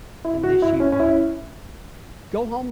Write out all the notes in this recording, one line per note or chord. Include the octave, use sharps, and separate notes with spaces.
E4
F#4
E4
C#4
C#4
E4